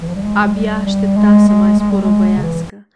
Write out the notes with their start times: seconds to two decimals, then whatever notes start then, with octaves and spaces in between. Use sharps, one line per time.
0.01 E3
0.08 F3
0.15 G3
0.24 G#3
0.55 G3
0.86 G3
1.17 G#3
1.48 G#3
1.80 G#3
1.92 G3
2.04 G#3
2.37 C#3
2.43 E3